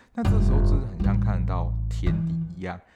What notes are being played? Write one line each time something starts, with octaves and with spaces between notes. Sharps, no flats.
F1 G2
A1 G3
E3